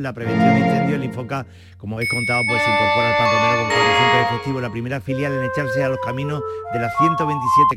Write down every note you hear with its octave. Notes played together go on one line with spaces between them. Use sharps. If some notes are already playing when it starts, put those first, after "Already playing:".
A2 C#3 F3 A#4 F5
C#7
D4 A5
C#6
A#3 G#4 A#4 A#6
C5
B5
A4
F5
C#6
A5
C6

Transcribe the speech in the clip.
la prevención de incendios, el Infoca, como habéis contado, pues se incorpora al Plan Romero con 400 efectivos. La primera filial en echarse a los caminos de las 127